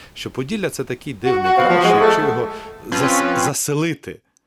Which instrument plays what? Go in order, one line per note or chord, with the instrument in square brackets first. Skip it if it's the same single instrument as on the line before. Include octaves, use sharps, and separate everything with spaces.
[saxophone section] F#4
F#4
B3 C4 F#4 F5
F3
G#3 F#4
A3
[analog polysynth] F3 C4 C#4 F4 B4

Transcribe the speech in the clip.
Що Поділля це такий дивний край, що якщо його зас- заселити,